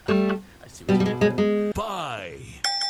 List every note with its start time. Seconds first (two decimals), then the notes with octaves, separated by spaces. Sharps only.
0.08 G3 A3
0.89 B2 G3
1.00 G3
1.06 G#3
1.21 G#3
1.38 G#3